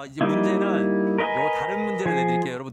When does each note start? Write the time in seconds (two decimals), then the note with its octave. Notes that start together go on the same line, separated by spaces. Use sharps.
0.21 G3 A#3 D#4 E4
1.18 A#4 B4 D#5 F5 G#5
2.06 F3 G#4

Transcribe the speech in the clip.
아, 이제 문제는 요거 다른 문제로 내드릴게요. 여러분